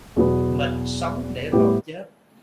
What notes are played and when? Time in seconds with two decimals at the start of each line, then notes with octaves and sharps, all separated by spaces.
0.16 E2 B2 F#3 B3
1.52 A2 G3 B3 E4 G4